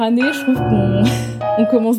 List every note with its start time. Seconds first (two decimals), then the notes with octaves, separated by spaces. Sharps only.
0.20 C#4 F#6 D#7
0.55 D2 A#2
1.41 D#5 G#5